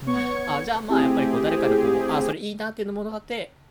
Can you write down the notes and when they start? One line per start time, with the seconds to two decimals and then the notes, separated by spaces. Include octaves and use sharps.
0.06 B3 C#5 C#6 G#6 C#7
0.89 A3 C4 E4 G4 G#4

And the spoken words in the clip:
あじゃあまあやっぱりこう誰かのこうあそれいいなっていうのものがあって